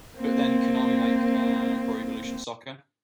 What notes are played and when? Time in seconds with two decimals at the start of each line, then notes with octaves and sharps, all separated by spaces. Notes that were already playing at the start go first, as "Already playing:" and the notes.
0.17 A#3 C4